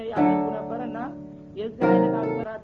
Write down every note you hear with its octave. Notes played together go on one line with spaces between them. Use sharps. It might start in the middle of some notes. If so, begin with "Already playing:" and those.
D3 F#3 A3 A4
C3 D#3 F#3 A#3 A#4
A4